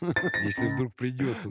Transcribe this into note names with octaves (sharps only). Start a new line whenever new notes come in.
A6
A#6
C#2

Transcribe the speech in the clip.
Если вдруг придется.